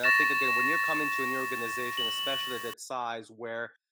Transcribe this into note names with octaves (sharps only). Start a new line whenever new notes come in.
C#6 A6 A#6 E7
F#7